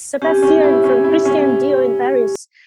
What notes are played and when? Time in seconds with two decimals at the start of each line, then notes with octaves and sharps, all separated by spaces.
0.22 C#4 G4
0.42 C#4
0.63 E4
0.84 C#4
1.04 E4
1.25 C#4